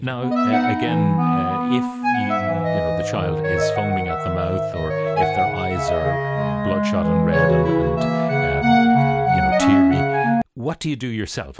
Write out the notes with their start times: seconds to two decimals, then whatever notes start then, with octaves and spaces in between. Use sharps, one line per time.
0.20 B3
0.31 D#5
0.35 E5
0.52 D#4 F#5
0.84 E3
1.17 B3
1.49 B3
1.81 B3
2.03 G#5
2.13 G#2 F#5
2.30 E5
2.46 E3
2.63 D#5
2.79 G#2
3.11 D#3
3.43 G#2 C#5
3.56 E5
3.60 D#5
3.76 D#3 F#5
3.92 F#5
4.08 D#3 E5
4.41 G#2 E5
4.73 D#3 D#5
4.89 C#5
5.05 G#2 E5
5.16 G#5
5.22 F#5
5.38 C#3 F#5
5.54 F#5
5.70 C#3 E5
5.86 D#5
6.03 C#3
6.35 G#3
6.67 G#3
7.00 E3
7.32 C#3 C#5
7.48 F#4
7.64 E3 E4
7.80 F#4
7.97 A#3 E5
8.29 C#3 F#5
8.61 A#3 F#5
8.94 C#3 F#5
9.26 F#3 F#5
9.51 D#5
9.59 C#4 E5
9.90 C#3 F#5
10.13 G#5
10.24 A#3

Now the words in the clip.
Now, uh, again, uh, if you you know the child is foaming at the mouth, or if their eyes are uh, bloodshot and red and and uh, you know teary. What do you do yourself?